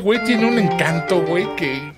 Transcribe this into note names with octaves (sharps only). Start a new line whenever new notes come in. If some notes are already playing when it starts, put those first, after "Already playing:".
A3 F5
G4
F3 G4
A#4
D3 F5
G4
G4
A#4
A#4